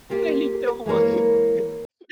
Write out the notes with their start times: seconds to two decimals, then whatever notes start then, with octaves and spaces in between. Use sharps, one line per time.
0.10 A#3 F4 G4
0.86 E3 G#3 A#3 A#4 C#5